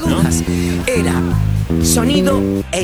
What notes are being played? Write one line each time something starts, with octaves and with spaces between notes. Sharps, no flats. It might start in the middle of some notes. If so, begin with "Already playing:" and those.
E2
F2
F2
G#1
E2
F#3
G2